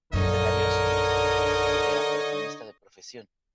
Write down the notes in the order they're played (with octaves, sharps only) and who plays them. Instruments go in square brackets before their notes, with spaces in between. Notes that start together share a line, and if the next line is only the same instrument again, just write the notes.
[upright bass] A#1 F#2 [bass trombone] D3 [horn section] D#4 C#5 D#5 [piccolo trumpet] A#4